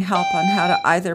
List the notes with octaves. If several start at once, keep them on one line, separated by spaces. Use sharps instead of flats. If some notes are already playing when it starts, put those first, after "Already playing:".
G5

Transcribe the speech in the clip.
help on how to either